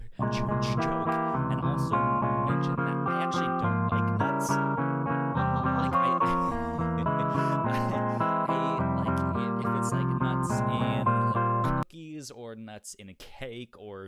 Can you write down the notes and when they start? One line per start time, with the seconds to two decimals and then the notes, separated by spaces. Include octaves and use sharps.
0.19 C2 A#2 G#3
0.48 C2 A#2 G#3
0.77 E3 A#3 E4 G4
1.05 E3 A#3 E4 G4
1.34 C#2 C3 E3
1.62 C#2 C3 E3
1.91 C2 A#2 G#3 C#4 F4
2.21 C2 A#2 G#3 C#4 F4
2.48 C#3 F3 A#3
2.78 C#3 F3 A#3
3.06 F3 C4 G4
3.34 F3 C4 G4
3.62 G#2 F3 A#3 F4
3.92 G#2 F3 A#3 F4
4.20 C#3 G3 C#4 E4 A#4
4.49 C#3 G3 C#4 E4 A#4
4.77 C#3 E3 A#3 C#4
5.06 C#3 E3 A#3 C#4
5.34 E2 C3 G3 C4 G4
5.63 E2 C3 G3 C4 G4
5.91 F3 C4 F4 A#4 C#5
6.20 F3 C4 F4 A#4 C#5
6.48 E2 E3 A#3
6.78 E2 E3 A#3
7.06 C#3 E3 G#3 E4
7.34 C#3 E3 G#3 E4
7.64 A#2 G#3 C4
7.92 A#2 G#3 C4
8.20 E3 G#3 C4 E4
8.48 E3 G#3 C4 E4
8.78 F2 C3 G3 C4 E4
9.06 F2 C3 G3 C4 E4
9.35 A#2 G3 A#3
9.64 A#2 G3 A#3
9.92 C2 C3 F3
10.20 C2 C3 F3
10.49 C2 A#2 G#3 C4
10.78 C2 A#2 G#3 C4
11.06 A#2 G3 A#3 F4 C5
11.34 A#2 G3 A#3 F4 C5
11.64 C3 E3 G3